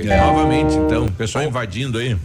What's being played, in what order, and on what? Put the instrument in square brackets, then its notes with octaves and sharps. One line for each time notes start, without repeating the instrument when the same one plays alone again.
[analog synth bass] D2 [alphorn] D#3 [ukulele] D5 E5 G5